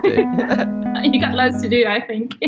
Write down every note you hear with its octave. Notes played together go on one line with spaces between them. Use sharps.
B3
G#3
B3
G2
G#3